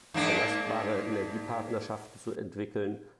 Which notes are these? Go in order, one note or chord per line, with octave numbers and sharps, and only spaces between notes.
G#2 A#3 D4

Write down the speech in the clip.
belastbare Energiepartnerschaften zu entwickeln,